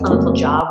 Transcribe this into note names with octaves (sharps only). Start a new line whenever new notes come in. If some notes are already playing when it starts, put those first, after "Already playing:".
Already playing: F2
C#3 F#3 A#3 C#4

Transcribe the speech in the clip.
clinical job